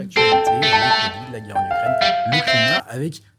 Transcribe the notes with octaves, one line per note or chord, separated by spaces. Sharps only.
C4 A4
G5
G5
A3
A5
G5
A5
G5
F5
E5
G3 F5
B3
C4 E5